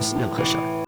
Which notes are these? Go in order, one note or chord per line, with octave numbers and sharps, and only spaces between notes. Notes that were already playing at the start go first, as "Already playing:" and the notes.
Already playing: A2 E3
A2 E3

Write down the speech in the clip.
任何事儿。